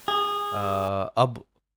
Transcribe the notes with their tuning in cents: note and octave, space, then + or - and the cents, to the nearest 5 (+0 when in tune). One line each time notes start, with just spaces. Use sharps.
G#4 -25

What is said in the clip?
आ, अब